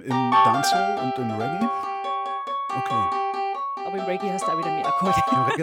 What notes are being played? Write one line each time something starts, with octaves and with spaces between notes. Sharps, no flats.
G4 A#5 D6
G4 A5 C#6
G4 F5
G5
G4 F5
G4 E5
G4
E5
G4 F5
C#5
G4
C#5
C#5
C#5
G4
C#5
G4
G4
C#5
G4
G4 E5
G4
C#5 E5
G4
C#5 F5
C#5 E5 G5
C#5 E5 G5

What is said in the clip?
im Dancehall und im Reggae? Ja. Okay. Aber im Reggae hast du auch wieder mehr Akkorde. Im Reggae